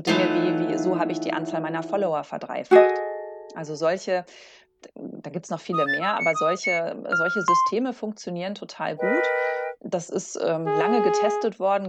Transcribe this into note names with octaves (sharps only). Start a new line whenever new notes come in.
E3 F#3 A3 D#4 F4
F#4 G#4 A4 D#5
D#6
A6
E6
C#7
D#6
C#7
F6
C6
A#4 B4 D#5 G5
G#4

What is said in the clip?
Dinge wie, wie so habe ich die Anzahl meiner Follower verdreifacht. Also solche, da gibt's noch viele mehr, aber solche, solche Systeme funktionieren total gut. Das ist ähm, lange getestet worden,